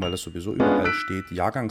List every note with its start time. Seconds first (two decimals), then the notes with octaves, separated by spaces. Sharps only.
0.02 F7
0.60 G#3 B3 C#4 D4 F4
0.85 E6 F#6 B6 D7